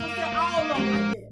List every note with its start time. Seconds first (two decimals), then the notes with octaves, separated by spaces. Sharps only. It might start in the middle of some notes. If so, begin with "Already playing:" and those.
Already playing: G#3 A#3
0.75 F3 G#3 A#3 C#4 G4 C5